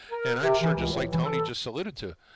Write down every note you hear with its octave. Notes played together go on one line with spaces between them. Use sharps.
A#4
C3
E3
C#2
A2
E3
A4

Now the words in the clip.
and I'm sure just like Tony just alluded to,